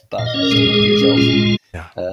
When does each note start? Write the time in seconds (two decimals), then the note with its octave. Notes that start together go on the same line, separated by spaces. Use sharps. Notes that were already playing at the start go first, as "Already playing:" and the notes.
0.18 A#2 F5
0.26 D#5
0.34 C#4 C#5
0.43 A#4
0.51 G#3 G#4
0.67 A#2
0.84 A#2
1.01 C#4
1.17 G#3 F4
1.33 A#2